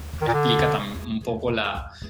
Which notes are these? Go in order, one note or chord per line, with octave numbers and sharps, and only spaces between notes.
D#3
A#2
D3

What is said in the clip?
explica un poco la,